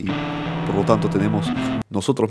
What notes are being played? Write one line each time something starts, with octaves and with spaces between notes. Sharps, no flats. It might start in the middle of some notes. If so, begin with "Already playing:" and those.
D3 E3 D4
E3
E3
E3
B3
A2 C3 C4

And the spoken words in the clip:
y por lo tanto tenemos nosotros